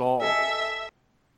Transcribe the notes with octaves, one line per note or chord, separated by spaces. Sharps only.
A4 D#5 E5 G#5